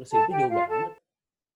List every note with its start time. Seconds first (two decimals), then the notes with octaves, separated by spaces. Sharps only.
0.12 A4 A5
0.31 G4 G5
0.50 F4 F5
0.69 A4 A5